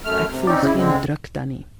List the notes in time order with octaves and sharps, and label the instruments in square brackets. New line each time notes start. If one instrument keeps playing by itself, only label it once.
[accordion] F#2 A3 F6
C3
[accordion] C4 C#4 D#4 [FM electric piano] D5
[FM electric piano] C#3 [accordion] E4
[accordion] D3 G#3 C4